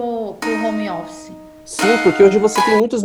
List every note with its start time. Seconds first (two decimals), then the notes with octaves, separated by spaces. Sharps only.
0.42 D#4
1.79 D#4 A4 F5 F#5
2.55 B4 G#5 B5